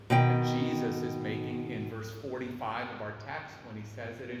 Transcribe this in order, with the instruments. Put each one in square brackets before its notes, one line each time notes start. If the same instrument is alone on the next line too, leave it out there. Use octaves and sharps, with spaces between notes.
[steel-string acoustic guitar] B2 D#3 G5